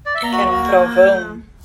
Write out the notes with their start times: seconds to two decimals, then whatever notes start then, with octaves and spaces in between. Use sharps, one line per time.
0.06 D5
0.15 E5
0.24 A#5
0.32 F#4